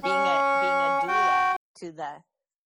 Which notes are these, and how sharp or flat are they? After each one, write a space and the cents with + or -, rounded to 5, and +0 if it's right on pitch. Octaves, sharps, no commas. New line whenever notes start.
C#4 +0 C#6 +0
F#4 +0 G5 -10